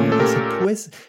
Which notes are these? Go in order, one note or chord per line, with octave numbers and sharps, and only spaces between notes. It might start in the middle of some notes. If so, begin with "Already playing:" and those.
Already playing: A#2 A3 C#4
A4
G4 A#4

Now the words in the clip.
à cette prouesse